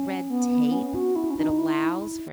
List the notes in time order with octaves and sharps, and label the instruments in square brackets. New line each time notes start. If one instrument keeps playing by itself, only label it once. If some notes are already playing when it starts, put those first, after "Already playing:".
Already playing: [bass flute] C#4
B3
C#4
F#4
E4
C#4
D#4
E4